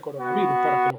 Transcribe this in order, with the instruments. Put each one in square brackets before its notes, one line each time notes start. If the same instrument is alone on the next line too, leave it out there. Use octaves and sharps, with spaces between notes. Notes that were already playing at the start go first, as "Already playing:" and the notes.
[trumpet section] B3 F#4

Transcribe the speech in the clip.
coronavirus para que los